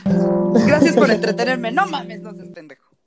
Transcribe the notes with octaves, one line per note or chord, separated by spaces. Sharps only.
F3 G3